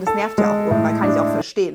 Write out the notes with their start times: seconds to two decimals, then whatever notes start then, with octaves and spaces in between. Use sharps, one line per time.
0.07 A4
0.38 G#3
0.71 A2
1.03 D4